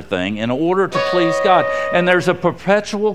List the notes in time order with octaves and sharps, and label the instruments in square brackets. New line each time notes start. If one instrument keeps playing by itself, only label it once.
[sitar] B3 C#5 [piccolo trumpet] D#5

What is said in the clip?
thing in order to please God. And there's a perpetual